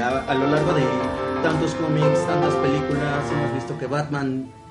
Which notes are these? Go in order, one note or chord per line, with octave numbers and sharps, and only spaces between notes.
A#3
A#3 G4 A#4
D4 F4 A4
G4 A#4
C3 A4 C5
C4 A#4 D5
D2
C3
D2
C4
C4
C3
F3 A4 C5
F3 F4 A4
C4 G4
C4
C4
A#3
A#2
A#2